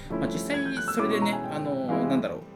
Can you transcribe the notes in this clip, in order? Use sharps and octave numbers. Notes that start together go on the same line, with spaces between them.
F3 A3 C#4 E4
G#6
G6
F#6
E6
B2 G#3 C#4 E4 D6
C#6
A#5
G#5
G5
E3 G#3 C4 E4 F5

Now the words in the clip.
まあ、実際それでね、あのなんだろう、